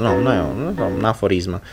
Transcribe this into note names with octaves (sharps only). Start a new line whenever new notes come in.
C#4 F#4 B4
C#4 F#4 B4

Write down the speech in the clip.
No, no, è un aforisma.